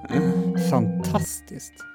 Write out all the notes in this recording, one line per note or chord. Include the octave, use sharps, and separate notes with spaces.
F3 F#3 C4 A#4
F3 B4
F#2 D#3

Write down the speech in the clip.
Fantastiskt,